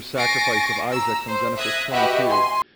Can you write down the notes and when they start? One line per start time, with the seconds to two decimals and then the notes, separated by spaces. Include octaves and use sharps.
0.16 G#5 C#6 A6 A#6 C7 D7
0.91 A#5 E6
1.27 C5
1.58 E5 D#6 F#6 G#6 A#6
1.91 F#4 G4 B4 D#5 E5 F#5
2.29 G#5 C6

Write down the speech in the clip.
sacrifice of Isaac from Genesis 22.